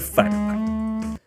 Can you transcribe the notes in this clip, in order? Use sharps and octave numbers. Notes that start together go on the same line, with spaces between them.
G#3
A3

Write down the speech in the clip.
fighter pilot.